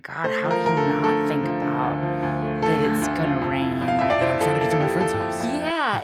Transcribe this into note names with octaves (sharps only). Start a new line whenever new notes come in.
A3 C5
F3
A#4
D2 A#4
A4
D3
A3 A4
D3
F3
D3
D2
F3
D2
A3
A3 A4
D3
D2
F3
F2
E4
F2
F5
F2 E5
D5
E4 C5
F2 A4
A#3 A4
A4
E4 G4
F2 A4
F2
F2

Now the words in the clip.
God, how do you not think about that yeah. it's gonna rain. And I'm trying to get to my friend's house. Yeah,